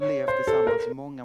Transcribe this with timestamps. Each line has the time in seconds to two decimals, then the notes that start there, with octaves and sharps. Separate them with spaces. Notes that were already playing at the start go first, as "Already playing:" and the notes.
Already playing: C#5
0.28 C5
0.47 A4
0.67 A#4